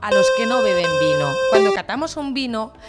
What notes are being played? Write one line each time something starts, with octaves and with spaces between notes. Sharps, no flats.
C5
C5
G4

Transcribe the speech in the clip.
a los que no beben vino. Cuando catamos un vino,